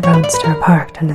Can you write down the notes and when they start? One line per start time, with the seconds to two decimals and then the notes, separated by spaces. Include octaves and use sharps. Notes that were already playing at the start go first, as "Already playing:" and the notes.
0.03 C#5
0.13 B4
0.24 D5
0.34 B4
0.44 A#4